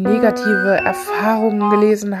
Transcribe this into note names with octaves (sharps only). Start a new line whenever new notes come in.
B3
F#6 G6
F#4 G5 E7
G#4 D#6
F#5
G#5 C6 D#6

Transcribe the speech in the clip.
negative Erfahrungen gelesen